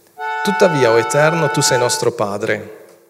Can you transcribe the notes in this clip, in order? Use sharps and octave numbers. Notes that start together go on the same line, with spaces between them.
A4 F#5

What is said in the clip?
Tuttavia, o Eterno, tu sei nostro Padre,